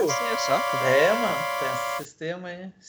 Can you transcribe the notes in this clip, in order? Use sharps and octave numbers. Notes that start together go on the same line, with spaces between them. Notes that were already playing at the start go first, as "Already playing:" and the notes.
C#5 D5 F5 B5 C6 D6